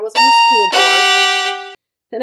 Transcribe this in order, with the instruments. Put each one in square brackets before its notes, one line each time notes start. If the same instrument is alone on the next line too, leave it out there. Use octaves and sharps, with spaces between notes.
[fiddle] A#5
G4 F#5